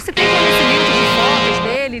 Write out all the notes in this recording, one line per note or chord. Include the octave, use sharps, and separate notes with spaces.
E2 F3 G#3 A#3 F4